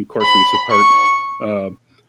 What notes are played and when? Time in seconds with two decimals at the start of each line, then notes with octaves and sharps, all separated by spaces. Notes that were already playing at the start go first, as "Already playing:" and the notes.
0.21 B5
0.71 C#6